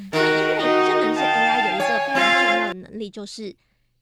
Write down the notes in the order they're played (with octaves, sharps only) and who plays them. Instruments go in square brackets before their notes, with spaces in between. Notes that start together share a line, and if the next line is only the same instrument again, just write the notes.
[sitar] D#3 [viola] F#4 A#4
[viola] D#4 [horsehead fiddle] F#4 D#5
[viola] F5 [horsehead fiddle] G5 A5
[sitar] C#5 [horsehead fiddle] G#5
[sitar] C4 [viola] F4 F5